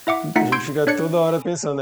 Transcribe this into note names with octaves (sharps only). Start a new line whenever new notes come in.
E4 E5 F#5 D6
A3 D#4 F4 F#5 B6
C6 E6 G6 G#6 D7
D4 C#5 D5 F#6 G#6 C#7